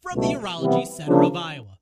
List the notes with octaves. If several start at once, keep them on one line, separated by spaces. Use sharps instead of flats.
C#2 B2 F#3 A3
C3 E3 G3 B3 E4
C#3 F3 A#3 D4